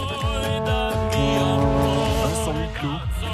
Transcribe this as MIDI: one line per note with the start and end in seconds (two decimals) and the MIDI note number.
0.24 2.77 57
1.14 2.25 49